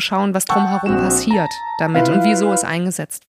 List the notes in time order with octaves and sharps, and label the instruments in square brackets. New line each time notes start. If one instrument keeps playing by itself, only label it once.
[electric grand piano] F#5 G5 A5 C#6 E6
A#1 C4 F#4 E7
A5 A#5
E4 F4 B4 F5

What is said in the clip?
schauen, was drumherum passiert damit Mhm. und wieso es eingesetzt